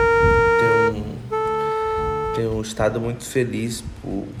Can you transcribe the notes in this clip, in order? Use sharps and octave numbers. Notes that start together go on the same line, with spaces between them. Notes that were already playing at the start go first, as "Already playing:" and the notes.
Already playing: A#4
A4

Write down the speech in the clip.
Tenho, tenho estado muito feliz por,